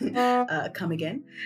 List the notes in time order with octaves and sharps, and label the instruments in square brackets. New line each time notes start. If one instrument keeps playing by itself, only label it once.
[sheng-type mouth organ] B3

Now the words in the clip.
uh, come again.